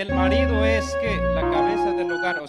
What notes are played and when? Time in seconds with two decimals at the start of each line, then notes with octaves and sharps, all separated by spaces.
0.09 D#2 C4 C#5
1.06 A#1
1.42 D#4 F4
1.55 G#5
2.09 F#6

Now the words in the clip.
el marido es que la cabeza del hogar, o